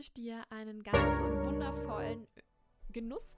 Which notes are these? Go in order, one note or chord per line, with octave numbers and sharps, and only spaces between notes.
C#2 G2 D4 A#4 C#5